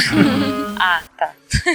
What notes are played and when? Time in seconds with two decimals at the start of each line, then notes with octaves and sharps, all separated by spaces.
0.10 A#2
0.16 G#3
0.23 A3
0.29 G2
0.36 G#3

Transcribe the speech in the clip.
Não? ah, tá.